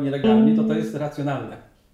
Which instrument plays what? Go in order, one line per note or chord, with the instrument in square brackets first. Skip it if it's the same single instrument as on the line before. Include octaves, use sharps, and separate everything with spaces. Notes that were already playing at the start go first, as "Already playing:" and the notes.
[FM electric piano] A3